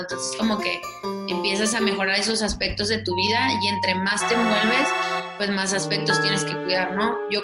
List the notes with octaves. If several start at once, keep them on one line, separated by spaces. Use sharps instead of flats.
C3
C4
F4
D5
G3
F3
D5
G4
G#3 B3
G2
A#5
F3 F#4 E5 A5 C#6 E6
D#3 D4 A4
A5 E6 G#6
G#4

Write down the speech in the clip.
entonces como que empiezas a mejorar esos aspectos de tu vida y entre más te envuelves, pues más aspectos tienes que cuidar, ¿no? Yo